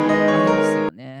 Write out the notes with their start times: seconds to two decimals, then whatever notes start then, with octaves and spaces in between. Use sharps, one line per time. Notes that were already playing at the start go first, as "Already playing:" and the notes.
Already playing: D#3 G#3 B3 D#4 B5
0.09 D#5
0.28 C#5
0.47 A#4